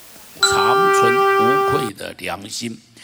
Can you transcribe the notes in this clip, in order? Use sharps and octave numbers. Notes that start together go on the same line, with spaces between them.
G4 F6